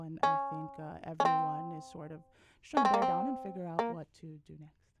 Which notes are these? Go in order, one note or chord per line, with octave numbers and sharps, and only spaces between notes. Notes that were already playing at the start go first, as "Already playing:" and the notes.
C#4
C#4
C4
C#4
C4
A#3
C4
A#3